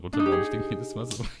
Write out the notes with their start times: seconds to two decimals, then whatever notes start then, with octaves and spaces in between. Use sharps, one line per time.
0.13 D4
0.19 D#4
0.26 G4
0.32 G#4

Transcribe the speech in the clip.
runterladen. Ich denke mir das war so,